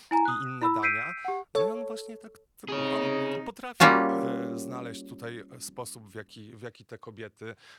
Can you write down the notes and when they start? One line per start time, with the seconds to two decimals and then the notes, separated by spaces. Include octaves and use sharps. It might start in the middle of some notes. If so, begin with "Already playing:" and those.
0.11 E4 G#5 A#5
0.25 D#6 F#6
0.62 E4 B5 E6
0.82 E6 G6 B6 C7 D7 D#7
1.25 G4 F#5
1.55 A4 C#5
2.69 C3 D#4 G#4 C#5
3.80 G3 A#3 C#4 F4 F#4